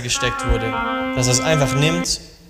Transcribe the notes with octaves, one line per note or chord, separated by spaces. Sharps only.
C#4
C4
C4
A#3
C4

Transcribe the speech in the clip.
gesteckt wurde, dass er es einfach nimmt